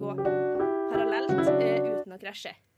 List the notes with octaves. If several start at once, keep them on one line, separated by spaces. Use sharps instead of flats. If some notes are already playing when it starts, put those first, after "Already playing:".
Already playing: C#3 F#3
G4
D4 F#4
F#4
E4 G4
E4 G4
C#3 F#3 F#4
E4
D4 F#4